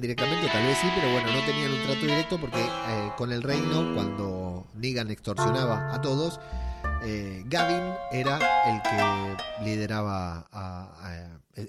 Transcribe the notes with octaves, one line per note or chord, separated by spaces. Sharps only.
D#4 G#4 D#5
E4 F#4 A4
A3
E4 A#4
E3 C4 C#4
E2 E3 A#3
C#3 A3 F4
B1
D2 D5
C#5 F5 G5 C6
C#6 D#6
C5 F5 F#5 G#5
E4 G5
E5 G5 A#5 D6
D#5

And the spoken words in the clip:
directamente, o tal vez sí, pero bueno, no tenían un trato directo porque eh, con el reino, cuando Negan extorsionaba a todos, eh, Gavin era el que lideraba,